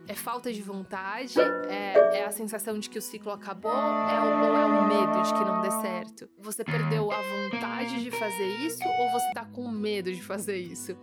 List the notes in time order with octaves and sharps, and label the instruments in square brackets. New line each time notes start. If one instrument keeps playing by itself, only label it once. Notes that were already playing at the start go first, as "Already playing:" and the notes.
[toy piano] D4 F4 B4 C5 D#5
G#4 D5 E5
[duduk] A3 [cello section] D4 [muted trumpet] D#5
[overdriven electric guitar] D#2
C5
A#3
A#4
F#5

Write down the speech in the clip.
É falta de vontade, é, é a sensação de que o ciclo acabou, é, ou é o medo de que não dê certo? Você perdeu a vontade de fazer isso ou você tá com medo de fazer isso?